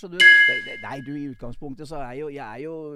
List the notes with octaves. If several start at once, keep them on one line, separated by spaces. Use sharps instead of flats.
G#6 C7 F#7